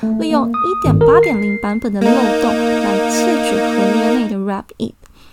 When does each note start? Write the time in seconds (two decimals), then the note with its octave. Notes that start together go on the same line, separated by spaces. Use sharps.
0.03 A3
0.31 A#3
0.54 D#6
0.85 G#1
1.01 A#4
1.23 C7
2.01 A#3 D#4